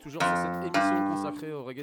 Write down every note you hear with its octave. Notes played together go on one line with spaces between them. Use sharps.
F2
G2